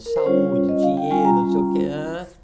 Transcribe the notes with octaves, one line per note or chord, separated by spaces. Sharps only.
A#4
C5
G3 C#4 F4 C#5
D#5
F5
G5
G3 C#4 F4 G#5
A#5